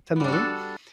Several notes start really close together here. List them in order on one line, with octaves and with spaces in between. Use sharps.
B3 G3 D4 F#4 A4